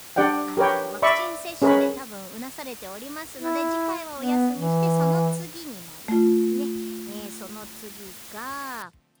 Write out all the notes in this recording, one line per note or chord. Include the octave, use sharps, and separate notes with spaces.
D4 G4 D5 F#5 G5
G4 A#4 B4 C#5 G5
D5 E5 B5 C#6
C#4 G#4 A#4 B4 C#5 B5
E4
B3
E3
A3 F4